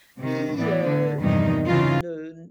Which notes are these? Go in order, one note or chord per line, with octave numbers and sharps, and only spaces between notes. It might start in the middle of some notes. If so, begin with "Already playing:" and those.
C3 D#3
A2 E3 B3 D5
D3
E2 G2 C3 D#3 F3 D#4
C#3 E3 D#4 F4